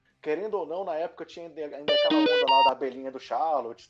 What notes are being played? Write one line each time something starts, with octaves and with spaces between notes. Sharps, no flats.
D5
D#4
B4
A#5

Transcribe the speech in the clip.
querendo ou não, na época tinha ainda aquela onda lá da abelhinha do Charlotte e